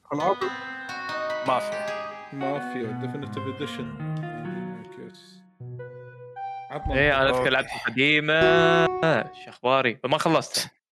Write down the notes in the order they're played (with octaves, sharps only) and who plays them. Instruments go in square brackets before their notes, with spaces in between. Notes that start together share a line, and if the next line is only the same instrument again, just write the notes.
[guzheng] B3
C4
F#4
D#4
B5
G#3
G4
G#4
[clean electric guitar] F#4
B3
B2
G#2
C5
A#3
D2
D#3
F4
F#3
[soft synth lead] B2
B4
G5
[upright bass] C#3
[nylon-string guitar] F#4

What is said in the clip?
ألعاب. Mafia. Mafia Definitive Edition ال remake yes عطنا إيه أنا اذكر. لعبه قديمه شو أخباري ما خلصت